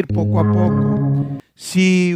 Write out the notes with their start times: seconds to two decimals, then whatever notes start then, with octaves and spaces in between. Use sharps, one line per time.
0.10 G#2
0.39 G#3
0.67 C#3
0.97 C#3